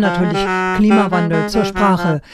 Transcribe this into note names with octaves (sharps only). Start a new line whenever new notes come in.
F3
G#3
G3
F#3
G3
G#3
G#3
G3
F#3
F3